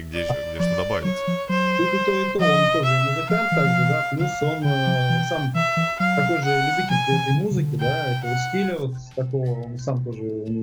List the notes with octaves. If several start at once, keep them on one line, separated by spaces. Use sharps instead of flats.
D5
F3 D5
F#3 C#5
F3
F#3 C5
F3 D#5
E5
F3 F5
E3
F3
E3
D3 F5
C#3
D3 G5
F3
E3
E3 E5
E3
F#3 F5
F#5
F3 G#5
E3
C#3
D3
C#3
D3
G5
F#5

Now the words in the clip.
где, где что добавить. Тут и то, и то. Он тоже и музыкант также, да, плюс он э, сам такой же любитель этой музыки, да, этого стиля, вот такого, он сам тоже, у него